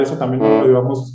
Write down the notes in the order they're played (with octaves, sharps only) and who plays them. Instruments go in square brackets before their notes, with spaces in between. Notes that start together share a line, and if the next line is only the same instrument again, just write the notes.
[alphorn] A2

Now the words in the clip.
eso también nos lo llevamos